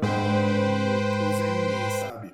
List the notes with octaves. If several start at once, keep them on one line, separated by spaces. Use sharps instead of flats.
G#2 B4 C5 G5